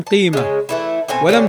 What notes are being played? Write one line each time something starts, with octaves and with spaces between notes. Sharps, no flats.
A5
C#3 G#3
E3 A3 E4
B2 A3 C4 G#5
D3 G3 B3 C#4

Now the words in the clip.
قيمة ولم